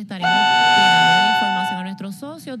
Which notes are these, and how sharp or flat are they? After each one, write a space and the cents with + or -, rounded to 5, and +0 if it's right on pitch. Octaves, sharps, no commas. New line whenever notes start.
F#5 +0 A5 +0